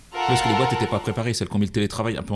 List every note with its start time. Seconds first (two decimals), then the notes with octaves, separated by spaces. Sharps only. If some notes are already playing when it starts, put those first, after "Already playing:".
0.13 F4 A4 A#4 F#5